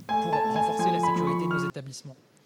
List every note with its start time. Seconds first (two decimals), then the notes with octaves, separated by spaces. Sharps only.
0.09 A3 G#5
0.33 A5
0.44 A3
0.56 G#5
0.79 F3 G#5
1.03 B5
1.16 F3
1.27 C#6
1.51 F6